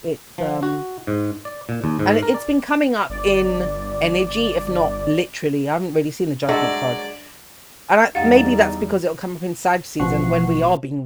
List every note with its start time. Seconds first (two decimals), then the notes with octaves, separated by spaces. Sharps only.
0.38 F3
0.63 F#4
1.07 G#2
1.45 D5
1.69 A#2
1.84 D#2
1.99 G#2
2.23 A#4
2.35 D5
3.10 G1 D5
6.49 F#3 G#3 D4 A4 D5 E5
8.15 E2 G3 D#4 G4 F5 F#5 A6
9.99 A1 B2 F3 F#5 C#6 C7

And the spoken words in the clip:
It's um and it's been coming up in energy if not literally. I haven't really seen the judgment card and I, maybe that's because it'll come up in Sag season when we are being